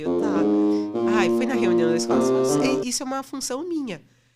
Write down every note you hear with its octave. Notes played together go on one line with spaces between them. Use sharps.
F2
G2
G#2
A#2
A#2
A#2
C3
D3
C3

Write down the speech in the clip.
Eu, tá. Ai, foi na reunião da escola? Só, é- isso é uma função minha.